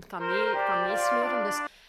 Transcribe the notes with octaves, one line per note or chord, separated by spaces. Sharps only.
A#4 C5
G4 D5
F4
D4